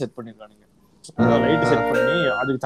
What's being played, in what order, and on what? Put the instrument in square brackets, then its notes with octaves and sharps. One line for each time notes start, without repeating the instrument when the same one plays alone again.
[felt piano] A#1 A#2 [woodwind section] D4 A#4 [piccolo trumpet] F5
[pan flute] C5 [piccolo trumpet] F6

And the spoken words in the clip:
செட் பண்ணிருக்கானுங்க. லைட். செட் பண்ணி அதுக்கு